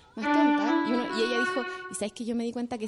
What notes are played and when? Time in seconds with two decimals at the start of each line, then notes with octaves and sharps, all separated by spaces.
0.22 D4
0.66 E4
1.09 F#4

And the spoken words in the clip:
más tontas, y uno y ella dijo, y sabes que yo me di cuenta que